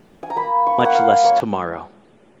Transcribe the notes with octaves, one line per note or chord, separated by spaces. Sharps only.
G#5
A#5
A#3 B5
C#6
A#3 F#5
F5
A#3 C#5